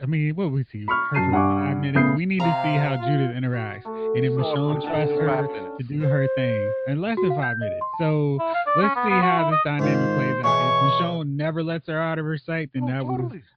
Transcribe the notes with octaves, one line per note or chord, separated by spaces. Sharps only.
B5 C#6 F6
F#2 A5 C7 D#7
G2 F#5 G#5 C#6 D6
C#3 A3 B3 D#6 G6 C7
C3 F5 A#5
F4
F#4
A3
G#4 A4 D6
D4 G5
D3 A5
C#4 F5
C5
F#4
F5
G6
D#5
C6
A5
E4
F5
D5
C#4
B3
B3
F#4
E4
D#5
G#2 D#3 F4 C5
B2 E3 G#4 C#5 C#6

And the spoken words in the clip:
I mean, what we see her for five minutes. We need to see how Judith interacts, and if We saw it for Michonne trusts her to do her thing, in less than five minutes. So let's see how this dynamic plays out. If Michonne never lets her out of her sight, then Oh, that was totally.